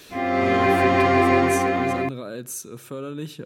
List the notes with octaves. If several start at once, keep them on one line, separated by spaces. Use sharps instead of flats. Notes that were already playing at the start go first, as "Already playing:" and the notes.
F#2 C4 F4 G4